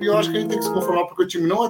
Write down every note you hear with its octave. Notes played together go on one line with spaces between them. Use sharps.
F4
E3
A3
A#4
G#4
C5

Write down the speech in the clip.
E eu acho que a gente tem que se conformar, porque o time não é